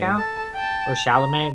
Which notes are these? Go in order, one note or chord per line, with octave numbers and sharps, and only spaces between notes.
A4 A5
G5 A5
A#5